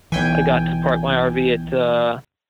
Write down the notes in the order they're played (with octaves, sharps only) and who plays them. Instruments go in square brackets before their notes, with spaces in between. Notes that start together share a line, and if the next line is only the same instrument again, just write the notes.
[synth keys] B1 G5 G#5 [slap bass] E3